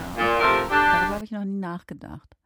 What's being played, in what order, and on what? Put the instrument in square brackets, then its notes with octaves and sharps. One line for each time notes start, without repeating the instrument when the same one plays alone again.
[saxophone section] A#2
C3 F3 A3 G4 A#4
D4 G4